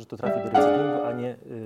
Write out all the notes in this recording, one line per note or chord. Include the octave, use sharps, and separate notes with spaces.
G3 E5
D4 G#4 F5 F#5